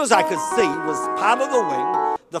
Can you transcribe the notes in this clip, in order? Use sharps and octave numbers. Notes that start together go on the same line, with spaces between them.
D#4
C6
F#4
A#4
G#4
G#5
B5
F#4
A4